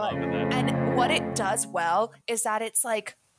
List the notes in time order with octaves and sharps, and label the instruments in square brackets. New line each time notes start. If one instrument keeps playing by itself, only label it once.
[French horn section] F2 [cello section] C#3 A3